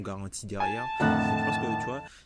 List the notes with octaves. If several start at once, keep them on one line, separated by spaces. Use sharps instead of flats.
G#5 A5
F2 A2 D3 D#3 F#5 F#6